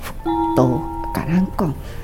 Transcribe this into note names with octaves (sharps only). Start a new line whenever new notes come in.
E4 G#5 A#5